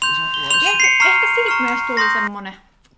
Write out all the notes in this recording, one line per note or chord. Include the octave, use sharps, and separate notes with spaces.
C6 G6 F7
G7
C6 G6 F7
D#7
C7
C#7
A#5 C#6 F6 C7
A#5 C#6 F6
C6 D#6 G6 A#6